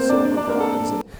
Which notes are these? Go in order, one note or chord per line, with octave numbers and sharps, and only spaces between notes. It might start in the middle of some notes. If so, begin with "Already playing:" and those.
Already playing: A#3 C4 A#4 C5
D4 D5
D4 D5
D4 D5
A#3 A#4
A4